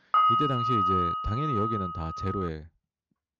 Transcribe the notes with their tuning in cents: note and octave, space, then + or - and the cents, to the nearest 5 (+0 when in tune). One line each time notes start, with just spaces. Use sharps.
D#6 +20